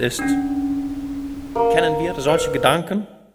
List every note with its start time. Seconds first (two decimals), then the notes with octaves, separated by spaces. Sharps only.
0.19 C#4 D4
1.55 A#3
2.28 B4 C5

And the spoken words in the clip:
ist. Kennen wir solche Gedanken